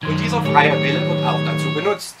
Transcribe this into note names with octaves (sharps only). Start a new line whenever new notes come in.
F#2 D#3 F#3 C6 G#6
A2 A3 G4 C#5